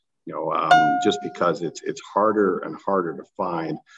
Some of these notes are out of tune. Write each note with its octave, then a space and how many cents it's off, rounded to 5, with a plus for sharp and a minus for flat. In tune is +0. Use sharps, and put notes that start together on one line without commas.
F5 +40